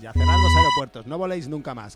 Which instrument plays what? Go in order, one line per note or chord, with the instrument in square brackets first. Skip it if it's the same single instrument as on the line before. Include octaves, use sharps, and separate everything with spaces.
[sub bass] E2 [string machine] B5